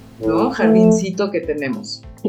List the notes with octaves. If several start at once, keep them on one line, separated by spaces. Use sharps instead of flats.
A2
A3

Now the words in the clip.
¿no? Jardincito que tenemos.